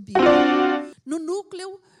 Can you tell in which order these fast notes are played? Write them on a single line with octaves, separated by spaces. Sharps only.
F#4 C4 F4 D5 D4